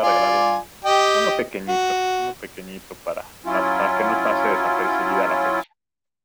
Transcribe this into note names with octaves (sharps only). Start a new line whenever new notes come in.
F4 D5 G#5
G4 D#5 G5
F#4
F#3 C#4 E4 F4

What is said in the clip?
a regalar un, uno pequeñito, uno pequeñito para, pa- para que no pase desapercibida la fecha.